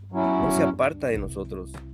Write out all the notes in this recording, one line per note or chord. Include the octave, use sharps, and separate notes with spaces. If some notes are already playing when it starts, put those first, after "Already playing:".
F#3 C#4 E4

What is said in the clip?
No se aparta de nosotros.